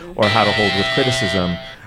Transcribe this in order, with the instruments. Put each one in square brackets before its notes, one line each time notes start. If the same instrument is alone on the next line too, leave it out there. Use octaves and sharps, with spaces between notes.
[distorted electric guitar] E5 G5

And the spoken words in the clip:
or how to hold with criticism